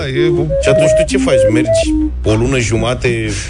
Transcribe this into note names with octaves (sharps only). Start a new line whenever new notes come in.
F4
C#5
D#5
C4
C5
D#4
E5
D#4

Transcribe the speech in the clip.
Da, e o, Și atunci tu ce faci? Mergi o lună jumate,